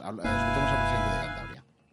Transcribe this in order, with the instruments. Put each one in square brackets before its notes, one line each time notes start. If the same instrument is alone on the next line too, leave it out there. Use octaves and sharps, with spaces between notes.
[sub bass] E1 [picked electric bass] F#2 A#3 [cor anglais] E4 [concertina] B4 F5 G#5